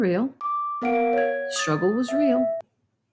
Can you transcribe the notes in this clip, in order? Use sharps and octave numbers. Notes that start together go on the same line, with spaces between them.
D6
B3 A#4 F5 F#5 D7
C#5 G#6
D#6 A6
E5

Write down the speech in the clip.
real. The struggle was real.